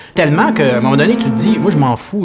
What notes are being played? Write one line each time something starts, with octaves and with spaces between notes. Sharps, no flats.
F3
A3
G3
G3
A3
C4
A#3
A3
F3
G3
C4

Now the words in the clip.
Tellement qu'à un moment donné, tu te dis, moi, je m'en fous.